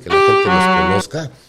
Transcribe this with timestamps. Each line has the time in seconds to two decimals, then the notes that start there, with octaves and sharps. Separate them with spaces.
0.10 G4
0.48 F#3